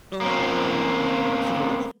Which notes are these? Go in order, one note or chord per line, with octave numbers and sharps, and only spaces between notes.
A#3 C4 C#4